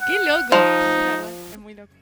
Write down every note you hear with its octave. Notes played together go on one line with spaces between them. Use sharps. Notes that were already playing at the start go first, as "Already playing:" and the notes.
F#5
F3 D#4